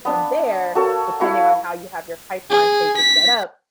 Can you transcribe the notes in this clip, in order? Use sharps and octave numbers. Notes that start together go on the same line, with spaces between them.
B3 D4
F#4 A4 A#4 C#5
E4 F#4 B4 F5
G#4
B6